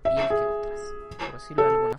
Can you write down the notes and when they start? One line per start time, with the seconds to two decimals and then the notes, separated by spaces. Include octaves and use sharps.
0.05 E5
0.30 G#4
1.58 A4